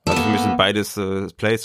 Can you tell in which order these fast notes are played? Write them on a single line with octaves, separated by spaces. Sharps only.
A4 B3 A#3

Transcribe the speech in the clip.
Also für mich sind beides äh, Plays.